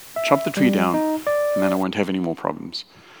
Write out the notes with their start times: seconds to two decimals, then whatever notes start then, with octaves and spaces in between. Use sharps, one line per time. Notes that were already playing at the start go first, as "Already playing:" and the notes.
0.16 E5
0.57 G3
0.94 D#4
1.27 D5